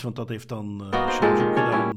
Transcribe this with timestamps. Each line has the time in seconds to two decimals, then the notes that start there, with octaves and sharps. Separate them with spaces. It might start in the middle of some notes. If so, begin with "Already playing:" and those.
0.93 A#3 B3 D#4 F#4
1.08 C5
1.22 A#2 G#3 G4 A4
1.40 D#3
1.56 C#4 D4 C#5
1.72 G3 C#4 E4